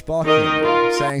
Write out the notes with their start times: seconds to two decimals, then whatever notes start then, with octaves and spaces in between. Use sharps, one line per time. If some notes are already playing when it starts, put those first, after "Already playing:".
0.24 D#3 D#4 A#4 D#5
0.61 F4 A#4